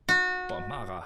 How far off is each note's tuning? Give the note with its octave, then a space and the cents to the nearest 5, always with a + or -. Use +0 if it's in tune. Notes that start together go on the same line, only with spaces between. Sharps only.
F#4 -25